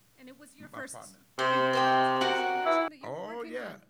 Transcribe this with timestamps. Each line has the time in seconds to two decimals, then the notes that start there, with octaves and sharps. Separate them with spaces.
1.39 C3 C5
1.73 C5 D#5 G5
2.21 F#4 A#4 F#5
2.66 E4